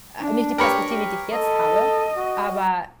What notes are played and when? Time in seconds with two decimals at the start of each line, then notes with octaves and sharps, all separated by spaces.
0.19 D4
0.58 G4 A#4 B4 C#5
0.90 G4
1.31 A4 D#5
2.17 F#4